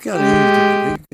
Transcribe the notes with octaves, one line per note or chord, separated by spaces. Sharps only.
G#3 G4